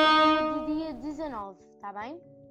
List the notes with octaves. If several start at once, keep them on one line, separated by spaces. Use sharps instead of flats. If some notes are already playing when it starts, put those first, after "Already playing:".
Already playing: D#4